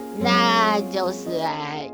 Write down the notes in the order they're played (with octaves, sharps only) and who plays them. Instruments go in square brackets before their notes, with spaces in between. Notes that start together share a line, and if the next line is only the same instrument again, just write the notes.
[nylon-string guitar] F#3 G#3 C4 C#4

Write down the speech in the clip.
那就是，